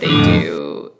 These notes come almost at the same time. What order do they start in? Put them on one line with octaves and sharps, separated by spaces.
E3 D3 A2 F2